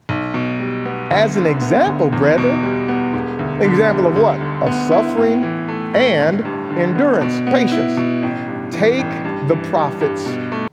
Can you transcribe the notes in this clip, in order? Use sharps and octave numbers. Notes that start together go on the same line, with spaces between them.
B1
B2
G3
B3
D2
D3
B3
D2
E2
B2
G3
B3
E1
D2
D3
G3
D2
D3
B3
E4
A2
E3
A3
A2
G1
G2
D3
B3
B2
B3
E4
B2
A1
G2
E3
A1
G2
E3
G3
G2
B2
A3